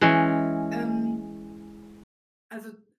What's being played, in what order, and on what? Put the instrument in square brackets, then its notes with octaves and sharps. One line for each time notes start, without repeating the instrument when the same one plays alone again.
[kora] E3 G#3 C#4